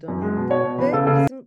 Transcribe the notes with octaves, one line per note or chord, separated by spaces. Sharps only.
F#2
G#3
B2
B2 C#5
B2
E2 B4
C#3 A4
C#3 A4